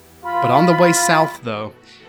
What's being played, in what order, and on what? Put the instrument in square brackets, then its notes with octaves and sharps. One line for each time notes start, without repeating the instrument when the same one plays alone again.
[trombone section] F4 [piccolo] B5